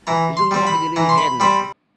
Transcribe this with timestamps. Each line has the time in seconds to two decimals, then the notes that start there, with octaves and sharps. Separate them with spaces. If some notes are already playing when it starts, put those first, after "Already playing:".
0.07 E3 A#5
0.37 C6
0.51 G3 C4
0.67 B5
0.96 E3 A#5
1.09 C6
1.18 B5
1.40 G3 C4 B5